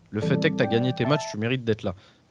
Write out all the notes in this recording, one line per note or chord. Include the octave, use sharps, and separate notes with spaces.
A2 E3 G3 C4 A4 D5
D5 G5
E5 A5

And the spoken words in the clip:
Le fait est que t'as gagné tes matchs, tu mérites d'être là.